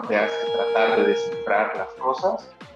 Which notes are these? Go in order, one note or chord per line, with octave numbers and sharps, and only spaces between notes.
A#4 G#5